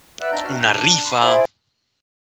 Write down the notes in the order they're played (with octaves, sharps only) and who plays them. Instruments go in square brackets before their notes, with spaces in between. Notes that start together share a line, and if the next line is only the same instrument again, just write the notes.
[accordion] B4 D5 E5 F#5 E6 F#6
D#2 C4 D4 D#4 A#5 G6
F#2 F#4 F6
D4
B5 C6
E4 G#4 C5 D5 E5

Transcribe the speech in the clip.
una rifa,